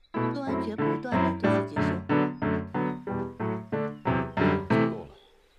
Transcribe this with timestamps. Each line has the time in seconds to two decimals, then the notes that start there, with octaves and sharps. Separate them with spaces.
0.14 B2 A3 E4
0.47 F#2 F#3 A3 C4 E4
0.78 D3 A3 E4
1.12 F#2 F#3 C4 E4
1.44 A2 G3 D4
1.76 F#2 D3 A3
2.09 D3 F#3 B3 D4
2.42 F#2 D3 A3
2.74 D3 F#3 B3
3.07 E2 B2 G3
3.40 A2 F#3 A3
3.72 D3 A3 D4
4.05 E2 C3 F#3
4.37 F#2 D3 G3
4.70 C3 E3 A3